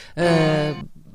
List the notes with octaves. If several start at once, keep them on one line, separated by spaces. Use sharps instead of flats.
F3 F#3 F4 F#5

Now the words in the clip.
Uh,